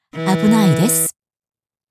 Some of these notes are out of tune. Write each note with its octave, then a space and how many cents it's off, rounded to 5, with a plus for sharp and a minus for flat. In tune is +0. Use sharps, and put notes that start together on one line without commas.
E3 -20